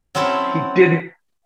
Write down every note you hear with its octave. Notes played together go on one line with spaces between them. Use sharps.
F#3 C4 C#4 E4 A4